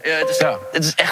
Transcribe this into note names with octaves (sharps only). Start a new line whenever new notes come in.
C5